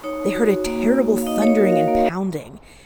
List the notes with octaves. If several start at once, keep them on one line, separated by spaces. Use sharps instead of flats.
D#4 C#5
F#4
A#3
A#3
F5
D#4 D#5
C#5
F#4 A#4
F5
A#3